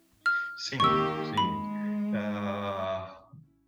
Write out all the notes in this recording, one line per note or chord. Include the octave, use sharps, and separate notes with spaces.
F6
D#3 A#3 G4 C#6 E6
G#3 B5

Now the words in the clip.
Sim, sim. Uh,